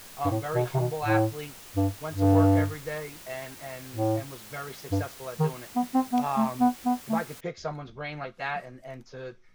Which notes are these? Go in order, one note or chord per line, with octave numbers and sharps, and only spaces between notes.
G2
A2
B2
C3
B2
A2
G2
G2
A2
G2
D#3
B3
C4
B3
A3
B3
B3
A3